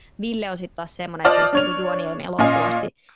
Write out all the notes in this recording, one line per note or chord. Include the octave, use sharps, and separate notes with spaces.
F4 C5 D5 D#5 A5 F6
D4 C#5 F7
A#2 C#4 D#5 F5 G#5